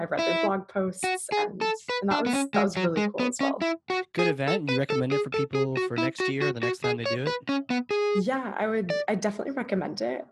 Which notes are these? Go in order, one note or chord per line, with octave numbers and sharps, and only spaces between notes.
E4
F#4
G#4
A4
B4
D4
B3
C#4
G#3
F#3
G#3
B3
C#4
E4
F#4
G#4
A4
B4
A4
G#4
A4
G#4
F#4
E4
F#4
F#4
F#4
G#4
C#5
B4
C#4
B3
G#4
D5